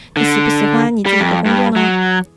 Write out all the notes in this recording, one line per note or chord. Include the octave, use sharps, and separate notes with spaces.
D3
G3
F2
G2
F#3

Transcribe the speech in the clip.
你喜不喜欢你自己的工作呢？